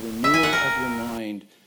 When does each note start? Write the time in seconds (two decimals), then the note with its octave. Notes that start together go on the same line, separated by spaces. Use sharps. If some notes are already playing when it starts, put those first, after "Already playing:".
0.24 E5
0.34 G#5
0.43 F#5
0.53 A#4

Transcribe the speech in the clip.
renewal of your mind,